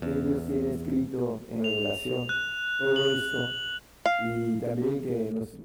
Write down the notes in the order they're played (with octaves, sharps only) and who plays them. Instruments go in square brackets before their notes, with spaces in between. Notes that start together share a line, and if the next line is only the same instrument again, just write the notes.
[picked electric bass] E2
[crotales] F7
F#6
F#7
[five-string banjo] F5